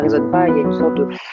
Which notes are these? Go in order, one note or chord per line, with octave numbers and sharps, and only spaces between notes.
A2
B3
E3
B3
F#3
B3
F#3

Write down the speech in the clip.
résonne pas, il y a une sorte de,